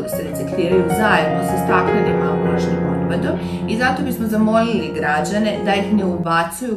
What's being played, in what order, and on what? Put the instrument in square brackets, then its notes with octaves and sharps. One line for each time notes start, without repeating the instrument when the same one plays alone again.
[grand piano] D#5
F2 C#5
C#3 D#5
F#3 C#5
F2 A#4
F2 F#5
F2 D#5
C#3 F5
F2 G#5
F#3 A#4
F#3 G#4
F2 B4
F#3
F2 B4
C#3
C#3
F2
F#2
F3
F3
F#2
F3
F#2
F3
F3
F3 A#4
F3
F3
F3
F3 G#4
F#2
F3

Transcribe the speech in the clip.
da se recikliraju zajedno sa staklenim ambalažnim otpadom i zato bismo zamolili građane da ih ne ubacuju